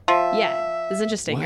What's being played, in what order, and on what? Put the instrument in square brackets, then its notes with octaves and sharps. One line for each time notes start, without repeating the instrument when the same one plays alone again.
[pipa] F3 [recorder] E5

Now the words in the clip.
Yeah. It's interesting, What?